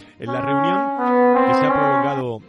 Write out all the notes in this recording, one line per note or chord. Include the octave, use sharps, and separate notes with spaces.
C#4
B3
C4
C#4